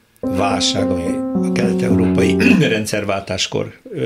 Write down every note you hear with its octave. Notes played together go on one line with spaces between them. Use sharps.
C4
C4
C4
C4
F#3
F#3
F#2
G4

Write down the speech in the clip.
válság, ami a kelet-európai rendszerváltáskor